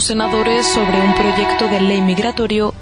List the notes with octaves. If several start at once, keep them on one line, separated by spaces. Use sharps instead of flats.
E4 F#4 F#5 A5 B5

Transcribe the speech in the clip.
senadores sobre un proyecto de ley migratorio,